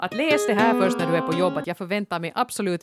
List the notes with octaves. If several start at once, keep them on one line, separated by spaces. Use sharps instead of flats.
D#5
G#4
B3
A#3
C4
C#4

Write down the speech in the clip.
Att läs det här först när du är på jobb, att jag förväntar mig absolut